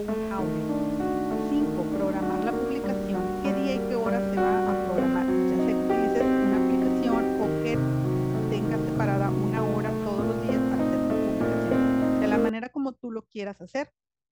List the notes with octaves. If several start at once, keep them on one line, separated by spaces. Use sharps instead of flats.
A3
D#3
D4
F#4
A3
D#3
D4
F#4
A#3
G3
F#4
G3
A#3
G3
F#4
G3
C4
F#3
D#4
G4
C4
F#3
D#4
G4
D#3
C3
F#3
A3
D#3
C3
F#3
A3
A3
A#2
C4
D#4
A3
A#2
C4
D#4
A#3